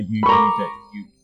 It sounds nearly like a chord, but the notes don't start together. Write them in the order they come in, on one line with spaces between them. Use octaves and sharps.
B5 C#6 A#5 D6